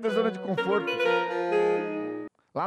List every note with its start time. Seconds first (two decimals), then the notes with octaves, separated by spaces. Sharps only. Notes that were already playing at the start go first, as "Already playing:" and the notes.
0.07 F#3 B4
0.31 F#3
0.56 C#4 A#4
0.71 A#4
0.79 F4
0.87 B4
0.98 B4
1.02 F3 A#4
1.27 F3
1.50 G#3 G#4
1.74 D#4
1.98 A#2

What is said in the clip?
da zona de conforto. Lá